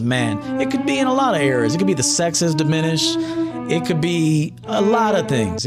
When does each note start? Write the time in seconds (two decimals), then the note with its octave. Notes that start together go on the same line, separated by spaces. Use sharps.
0.15 D4
0.44 C4
0.71 C#4
0.99 D4
2.41 D#4
2.97 E4
3.53 B3
4.66 A3
5.24 A3